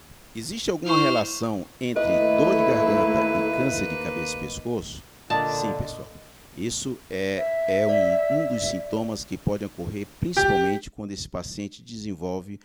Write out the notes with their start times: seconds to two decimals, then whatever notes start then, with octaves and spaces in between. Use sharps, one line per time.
0.85 E4 C5 C#6 F6
1.96 D#2 A3 A#3 E4 B4 D#5
5.30 A#2 D3 F4 D5 D#5 A5
7.37 E5
7.89 D5
10.37 G4